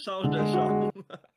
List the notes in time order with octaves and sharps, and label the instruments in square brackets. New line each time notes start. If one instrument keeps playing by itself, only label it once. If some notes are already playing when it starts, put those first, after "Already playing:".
[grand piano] D3 [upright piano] G#3
[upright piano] G#3
F#4
G#3